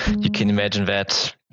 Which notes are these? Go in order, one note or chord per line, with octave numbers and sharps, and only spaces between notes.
G#3